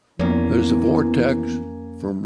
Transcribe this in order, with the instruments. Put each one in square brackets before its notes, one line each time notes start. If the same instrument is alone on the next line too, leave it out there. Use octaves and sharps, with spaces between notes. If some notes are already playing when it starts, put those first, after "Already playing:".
[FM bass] F2 [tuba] E3 [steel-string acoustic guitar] A#3 C#4 [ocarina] B3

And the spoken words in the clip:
there's a vortex from